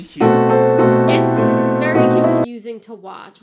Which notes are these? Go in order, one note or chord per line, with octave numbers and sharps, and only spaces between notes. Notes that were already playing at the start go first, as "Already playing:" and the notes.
B2 A3 C4 F#4 A4
A4 C5
B2 A3 C4 F#4 A4
E4 G4
B2 A3 C4
B2 A3 C4 D#4 F#4
E4